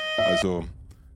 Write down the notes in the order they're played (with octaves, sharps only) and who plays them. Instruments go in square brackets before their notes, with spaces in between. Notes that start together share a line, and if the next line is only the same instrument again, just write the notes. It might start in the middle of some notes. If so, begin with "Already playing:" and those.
Already playing: [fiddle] D#5
[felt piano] E5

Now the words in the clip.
Also